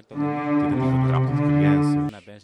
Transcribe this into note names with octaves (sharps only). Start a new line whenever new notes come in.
D3
C3
D3